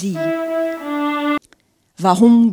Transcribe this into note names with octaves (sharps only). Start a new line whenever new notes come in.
E4
E4
D4